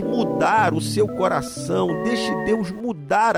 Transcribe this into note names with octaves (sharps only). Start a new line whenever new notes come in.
E3 A#3 C#4 D4 G4 B4
A2 D3
B3 E5
C3 D4
A3 F#4 C#5 A#5